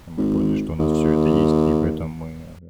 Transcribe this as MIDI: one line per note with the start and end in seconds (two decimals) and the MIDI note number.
0.18 0.69 32
0.79 2.12 39